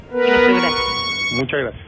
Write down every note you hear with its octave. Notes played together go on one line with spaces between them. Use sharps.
B3 A#4 B4
C#6